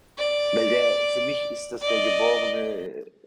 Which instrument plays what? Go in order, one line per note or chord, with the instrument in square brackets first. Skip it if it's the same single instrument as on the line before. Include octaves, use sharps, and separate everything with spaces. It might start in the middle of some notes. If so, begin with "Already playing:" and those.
[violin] D5
D5 D#5